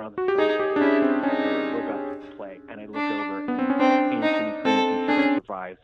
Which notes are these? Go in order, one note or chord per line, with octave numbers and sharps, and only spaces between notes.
F#4
G4
D#4 G#4
G4
D4
C#4 E4
C4
C#4 D#4
D4
B3
C4
C#4
C4 D4
D#4
C4 A4
D4 G#4
C#4